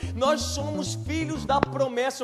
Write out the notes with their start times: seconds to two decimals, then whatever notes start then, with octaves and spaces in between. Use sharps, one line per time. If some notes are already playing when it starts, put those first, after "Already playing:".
0.03 F2
0.25 A#3
0.40 E2
0.59 G#2
0.74 F#3
0.86 A2
1.06 F2
1.21 C3
1.35 D2
1.49 D2
1.66 C3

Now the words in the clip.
Nós somos filhos da promessa.